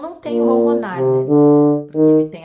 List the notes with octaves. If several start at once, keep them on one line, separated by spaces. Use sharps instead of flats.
A#2
C3
D3
D#3